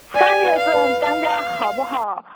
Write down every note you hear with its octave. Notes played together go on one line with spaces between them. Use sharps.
D5 G#5
B4
F5
B4
F5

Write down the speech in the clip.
三月份搬家好不好？